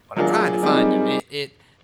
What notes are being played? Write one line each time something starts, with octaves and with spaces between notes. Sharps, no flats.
F#3 A#3 D4 F4 G#4
G3 C4 D#4 G#4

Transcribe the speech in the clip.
But I'm trying to find him. It it